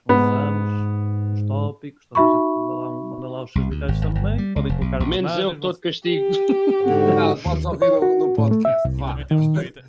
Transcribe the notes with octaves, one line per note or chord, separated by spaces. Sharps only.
G#2 B3
D#4 F#4 E5 B5 C#6
C2
D2
G#1
G#1
G1
G3
C#2
F1
B1
A#1
G4
G#2 D3 F#4
D#2
C#5
F#4
A2
A3
E5
C2
D#3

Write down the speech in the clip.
conversamos, os tópicos, toda a gente manda lá, manda lá os seus bitados também, podem colocar Menos eu que estou de castigo. Não, podes ouvir no, no podcast. Vá. Também temos Twitter,